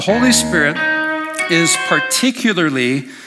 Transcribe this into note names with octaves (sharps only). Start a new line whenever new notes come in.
D#2
D#4
F#4
C5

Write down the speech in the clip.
Holy Spirit is particularly